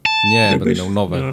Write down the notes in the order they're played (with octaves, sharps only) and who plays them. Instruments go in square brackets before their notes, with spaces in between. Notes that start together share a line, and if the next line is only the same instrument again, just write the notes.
[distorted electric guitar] A5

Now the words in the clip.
Nie, Jakbyś- miał nowe, no.